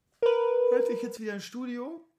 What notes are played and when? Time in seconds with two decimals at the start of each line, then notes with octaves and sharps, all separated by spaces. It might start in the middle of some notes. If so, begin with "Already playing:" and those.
0.22 A#4 B4